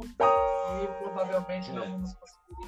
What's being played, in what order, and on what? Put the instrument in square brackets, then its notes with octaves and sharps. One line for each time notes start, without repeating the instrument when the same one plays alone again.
[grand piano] A#4 C#5 G5 A#5 D#6